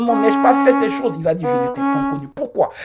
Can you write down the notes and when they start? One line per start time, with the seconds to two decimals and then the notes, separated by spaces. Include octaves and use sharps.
0.10 C#4
1.44 B3
1.77 C#4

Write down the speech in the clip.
nom, n'ai-je pas fait ces choses? Il va dire, je ne t'ai point connu. Pourquoi?